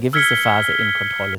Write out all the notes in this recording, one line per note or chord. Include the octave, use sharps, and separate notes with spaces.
E6 F6 G#6 B6 C#7 G7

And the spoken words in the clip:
gewisse Phase in Kontrolle